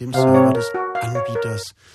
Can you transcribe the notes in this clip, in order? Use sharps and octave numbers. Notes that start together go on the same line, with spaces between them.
C3 F5
C#5
A#4
F#4
F5
C#5
A#4